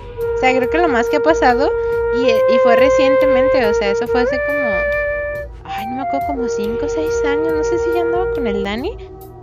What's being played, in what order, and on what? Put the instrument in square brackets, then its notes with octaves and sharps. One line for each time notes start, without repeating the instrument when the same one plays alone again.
[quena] A#4
C5
A#4
A#4
A#4
D5
G5
F5
A#4